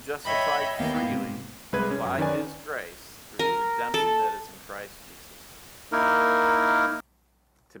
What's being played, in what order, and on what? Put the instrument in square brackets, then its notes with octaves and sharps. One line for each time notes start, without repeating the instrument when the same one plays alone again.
[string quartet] C#5 D#5 E5 G5 B5
D#2 A#3 B3 F5 G5
G#2 C3
[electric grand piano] C2 G#3 B4 G#6
C#4
F#2
D#3 C#4 B4 D5 G#5
[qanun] A#4
A4
[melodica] A#3 D#4 E4 A#4